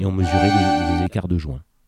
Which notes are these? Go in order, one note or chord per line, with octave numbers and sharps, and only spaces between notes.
D4 F#5 G5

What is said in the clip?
et on mesurait les, les écarts de joints.